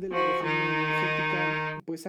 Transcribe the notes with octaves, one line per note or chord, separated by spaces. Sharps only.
F3 F#4
D#3 D#4